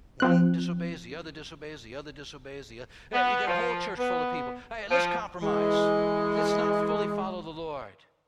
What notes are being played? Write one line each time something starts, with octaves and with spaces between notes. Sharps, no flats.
F3 C4 F#6
B3
F3
B3
F3
E3 G#3